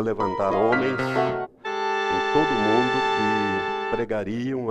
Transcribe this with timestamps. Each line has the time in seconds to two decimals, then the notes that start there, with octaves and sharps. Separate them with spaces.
0.20 A#4 B5
0.50 C#5 D#5 F5
0.72 G#2 F6 B6
0.99 C3
1.15 A3 F#4 F#5
1.65 G#3 G4 A4 A5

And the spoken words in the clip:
levantar homens em todo o mundo que pregariam